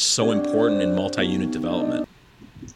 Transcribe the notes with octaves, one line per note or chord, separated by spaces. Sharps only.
C4 D4 G4 D5
D4 D5
D4 D5
C5
B3 D#4 G4
D4 D5
D#4 D#5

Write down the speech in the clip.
so important in multi-unit development?